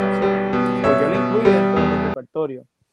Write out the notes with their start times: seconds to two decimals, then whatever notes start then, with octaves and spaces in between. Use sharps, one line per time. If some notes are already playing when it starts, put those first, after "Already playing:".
Already playing: B1 B2 G3 B4
0.22 G3
0.53 B2
0.83 B2 C#5 E5
1.14 B2
1.45 G3
1.76 E2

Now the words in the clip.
canciones, pues yo le incluyo dentro de mi repertorio.